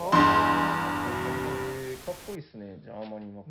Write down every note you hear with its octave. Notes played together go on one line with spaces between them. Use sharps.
E2 G2 C6